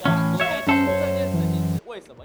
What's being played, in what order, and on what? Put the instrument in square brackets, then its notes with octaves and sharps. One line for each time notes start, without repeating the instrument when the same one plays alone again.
[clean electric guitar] A2 E3 C#4
C#5 E5
[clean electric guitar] F#2 A4 C5 [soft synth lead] C#4
[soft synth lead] C#5
E3